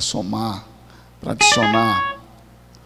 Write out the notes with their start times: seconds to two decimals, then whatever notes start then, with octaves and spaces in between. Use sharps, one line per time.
1.41 G#4
1.52 D5
1.63 G#4
1.74 C#5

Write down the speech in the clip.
somar, para adicionar,